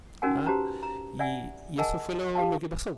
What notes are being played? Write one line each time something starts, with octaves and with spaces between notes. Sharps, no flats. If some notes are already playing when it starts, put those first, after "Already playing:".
C#4 D#4 F#4 A#4 F#5 G#5
F#4 G4 B4 C5 A5 A#5
A#5
D5 E5 F#5 G#5
G#4 A#4 D#5 F#5 G#5 A5
G4 F5 G5 A5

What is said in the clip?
¿ah? Y, eso fue lo, lo que pasó.